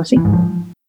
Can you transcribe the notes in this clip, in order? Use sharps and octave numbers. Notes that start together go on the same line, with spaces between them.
E3
G#2
F3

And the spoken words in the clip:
así.